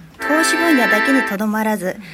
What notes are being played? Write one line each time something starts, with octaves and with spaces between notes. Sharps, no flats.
C4 E4 G4 A4 A5